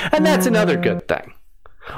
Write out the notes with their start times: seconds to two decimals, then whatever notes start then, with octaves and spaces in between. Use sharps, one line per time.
0.17 F#3
0.53 F3